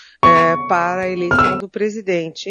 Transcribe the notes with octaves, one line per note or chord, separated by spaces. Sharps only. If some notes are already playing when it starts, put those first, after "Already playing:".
C#6
F6
E6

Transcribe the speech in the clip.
é, para a eleição do presidente.